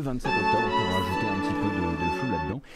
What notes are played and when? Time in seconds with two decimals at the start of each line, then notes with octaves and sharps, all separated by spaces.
0.24 F#3 A3 C#4 A5
0.69 B5
1.11 E3 A3 D4 A5
1.54 A5
1.97 F#3 C#4 A5